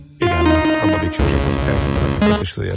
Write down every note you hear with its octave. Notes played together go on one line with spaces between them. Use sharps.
F4
D#4
C#2
G#3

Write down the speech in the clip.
igen, Kababik József az Erste befektetés